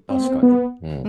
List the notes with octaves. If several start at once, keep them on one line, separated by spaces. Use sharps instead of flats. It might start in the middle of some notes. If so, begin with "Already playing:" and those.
C4
B3